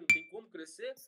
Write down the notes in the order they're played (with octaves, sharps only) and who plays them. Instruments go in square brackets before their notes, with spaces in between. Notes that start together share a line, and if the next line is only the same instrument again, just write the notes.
[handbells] D7